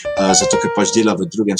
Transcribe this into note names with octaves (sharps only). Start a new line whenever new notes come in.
D5
D5
F#5
C5
A#4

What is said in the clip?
Zato, ker pač dela v drugem